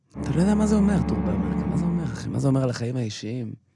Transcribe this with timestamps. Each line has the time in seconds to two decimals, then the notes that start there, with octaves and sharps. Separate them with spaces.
0.15 D2 F3 F#3 A#3